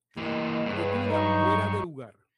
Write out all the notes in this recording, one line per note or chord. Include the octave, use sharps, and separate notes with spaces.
E3 A#3 D#5
G2 G#4 B4 C#5
F#3 D#4 C#6 G6